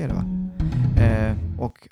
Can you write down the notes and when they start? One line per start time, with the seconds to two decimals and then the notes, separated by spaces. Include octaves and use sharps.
0.10 F#3
0.60 D#3
0.72 B2
0.84 F#2
0.97 G#2
1.10 E2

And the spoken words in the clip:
är det va? Eh, och